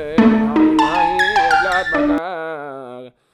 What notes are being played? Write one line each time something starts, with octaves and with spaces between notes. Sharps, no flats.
A3
D#4
A5
G#5
G#6
G5
F6
A6
D4